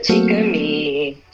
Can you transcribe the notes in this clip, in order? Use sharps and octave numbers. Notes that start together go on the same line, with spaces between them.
F#3 A3 A#3 C4 F#4 A4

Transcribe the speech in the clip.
chica, mi,